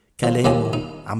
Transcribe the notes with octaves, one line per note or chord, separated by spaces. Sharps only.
F3
D#2 F3 G4 D#5 G#5
D#4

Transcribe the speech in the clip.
كلامه عم